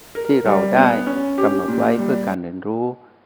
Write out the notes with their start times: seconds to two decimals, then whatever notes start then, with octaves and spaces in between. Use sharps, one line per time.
0.15 A#4
0.45 G3
0.77 B3
1.06 C#4
1.38 G4
1.68 A#2
1.99 G3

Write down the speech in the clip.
ที่เราได้กำหนดไว้เพื่อการเรียนรู้